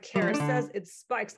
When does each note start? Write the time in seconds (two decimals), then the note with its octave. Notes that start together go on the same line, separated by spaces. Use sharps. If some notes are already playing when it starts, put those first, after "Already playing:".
0.16 G3
0.22 F3
0.28 A3
0.34 D4
0.40 D3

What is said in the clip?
Cara says, it spikes.